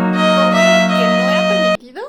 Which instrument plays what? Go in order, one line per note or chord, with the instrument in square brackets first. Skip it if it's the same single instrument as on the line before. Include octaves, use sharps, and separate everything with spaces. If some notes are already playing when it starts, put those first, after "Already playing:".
Already playing: [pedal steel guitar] F#3 A#3 D#4 F#4
[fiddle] D#5
E5
D#5